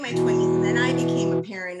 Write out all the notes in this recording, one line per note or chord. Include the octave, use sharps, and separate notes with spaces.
B2 E3